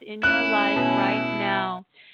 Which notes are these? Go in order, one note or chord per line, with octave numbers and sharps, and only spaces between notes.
E2 A2 C#4 E4 F#6
B2